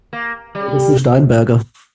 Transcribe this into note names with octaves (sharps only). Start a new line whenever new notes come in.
A#3
G3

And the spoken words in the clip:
Das ist eine Steinberger.